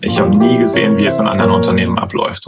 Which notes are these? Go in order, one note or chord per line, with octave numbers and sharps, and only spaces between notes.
A#2 F3 F4
G4
F4
F4
E4 G4
C3 E3 A#4 C#5
C5 E5
A#2 F3 A#4 C#5